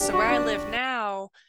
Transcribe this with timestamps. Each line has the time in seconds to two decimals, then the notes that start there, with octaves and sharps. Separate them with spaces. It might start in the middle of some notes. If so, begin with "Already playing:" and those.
Already playing: D4 G4
0.13 F#4
0.28 D4